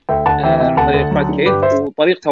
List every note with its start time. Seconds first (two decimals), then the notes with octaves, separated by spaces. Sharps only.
0.09 D2 E5 G5
0.26 D2 F#5 A5
0.43 E3 E5 G5
0.60 C3 E5 G5
0.77 D2 F#5 A5
0.94 D2
1.11 F#3
1.29 D3
1.45 G2 G4 B4
1.62 C5 E5